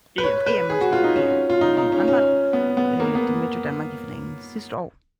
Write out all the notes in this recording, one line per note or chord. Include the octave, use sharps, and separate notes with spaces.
B4
C#5
B4
G#4
F#4
F4
D#4
C#4
F4
D#4
D#4
C#4
C#4
B3
B3
A#3
B3